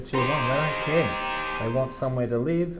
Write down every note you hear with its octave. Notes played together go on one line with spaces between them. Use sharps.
D#4 G4 C5